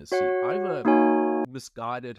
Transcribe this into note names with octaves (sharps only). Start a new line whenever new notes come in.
F#4 C#5 F#5
A#3 D#4 F#4 C#5 G#5